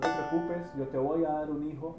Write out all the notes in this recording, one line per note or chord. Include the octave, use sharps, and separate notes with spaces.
D4 F#5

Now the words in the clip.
te preocupes, yo te voy a dar un hijo,